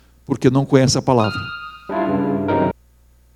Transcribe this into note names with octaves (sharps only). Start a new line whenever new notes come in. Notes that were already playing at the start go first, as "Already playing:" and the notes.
D#6 F6
G3 D4 E4 F4
G2 C#3
C3 D#3 F#3 D#4 A#4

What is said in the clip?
Porque não conhecem a palavra.